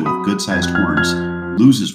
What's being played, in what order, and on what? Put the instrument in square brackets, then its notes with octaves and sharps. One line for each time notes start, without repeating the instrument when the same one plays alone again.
[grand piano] F#3 B5 D#6
F2 G#6
F#6
F6 G#6
F3 F6 G#6
F3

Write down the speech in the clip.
with good sized horns, loses